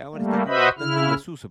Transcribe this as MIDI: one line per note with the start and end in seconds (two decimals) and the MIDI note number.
0.15 0.43 55
0.15 0.43 57
0.15 0.43 58
0.48 0.69 66
0.48 0.69 71
0.48 0.69 72
0.48 0.69 75
0.48 0.69 76
0.48 0.69 83
0.78 1.14 49
0.78 1.14 64
0.78 1.14 89